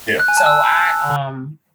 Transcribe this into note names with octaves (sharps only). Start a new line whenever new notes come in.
F#6
G#5
A5
E6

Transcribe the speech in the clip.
Yeah. So I um